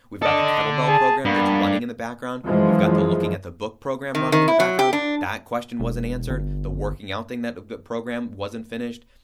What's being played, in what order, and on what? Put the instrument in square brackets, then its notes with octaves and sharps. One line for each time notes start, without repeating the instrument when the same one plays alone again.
[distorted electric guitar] A4 D5 [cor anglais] D#5
[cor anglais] G#4 [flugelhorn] A5
[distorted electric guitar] G2 [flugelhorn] A#3 [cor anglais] B3
[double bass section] F#2 E3 F3 G#3
[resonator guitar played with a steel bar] D#3
D#3
E4
F#3
G4
D4
[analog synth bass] E1
G1